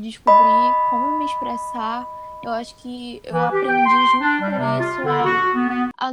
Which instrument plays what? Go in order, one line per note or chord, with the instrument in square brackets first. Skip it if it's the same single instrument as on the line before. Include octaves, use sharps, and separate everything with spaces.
[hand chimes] D#5 B5
[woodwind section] E3
G4
G5
C6
D4
G3
C3
F4
D3
F#4
B3
B3